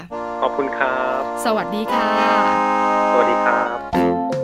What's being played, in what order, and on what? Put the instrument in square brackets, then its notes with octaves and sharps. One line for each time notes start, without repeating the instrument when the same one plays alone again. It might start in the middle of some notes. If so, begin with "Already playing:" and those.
[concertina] A#3 D4 F4
G#3 C4 D#4 B4
D#5
G#3 C#4 F4 F#5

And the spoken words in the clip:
ขอบคุณครับ สวัสดีค่ะสวัสดีครับ